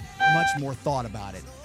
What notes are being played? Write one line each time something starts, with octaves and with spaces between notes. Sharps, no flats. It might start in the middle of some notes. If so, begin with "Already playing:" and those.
G5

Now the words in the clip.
much more thought about it